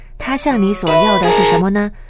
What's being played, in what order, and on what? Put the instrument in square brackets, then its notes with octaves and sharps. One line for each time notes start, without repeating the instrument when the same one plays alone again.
[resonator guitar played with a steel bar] D5
F#3
[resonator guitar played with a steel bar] F#4 E5 [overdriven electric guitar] B4
[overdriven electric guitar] G#4 A#4